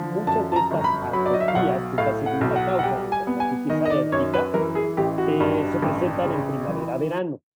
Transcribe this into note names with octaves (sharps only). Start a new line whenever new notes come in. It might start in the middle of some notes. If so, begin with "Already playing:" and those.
Already playing: D3 F3
F#2 A5
A5
A#5
G1
A#5
B5
F#3 B5
D5
D#5
E5
F5
B1 F#5
A2 F5
F#5
B1
F#5
F#5
G3 G5
G#5
B3
G#5
D#3 D#5
D#5
D5
F#2 C#5
B4
E3 A#4
G#4
A1 G4
F#4
G2
A1
C#3
E3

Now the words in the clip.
muchas de estas atopías, que es la segunda causa de dermatitis alérgica, eh, se presentan en primavera-verano.